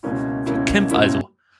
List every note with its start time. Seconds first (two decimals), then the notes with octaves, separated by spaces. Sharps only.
0.03 C#2 B2 A#3 C#4 E4
0.46 C#2 B2 A#3 C#4 E4
0.91 C#2 B2 A#3 C#4 E4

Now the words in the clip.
Für Kempf also